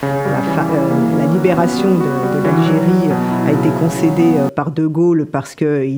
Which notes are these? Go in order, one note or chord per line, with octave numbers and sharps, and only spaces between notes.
C#3
G3
E3
E3
A#3
C#4
F#4
B3
G3
F#4
G3
E3
F#3
F#3
B2
E4
C#3
C#3
F#3
B3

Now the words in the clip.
la, euh, libération de, l'Algérie euh, a été concédée euh, par De Gaulle parce qu'il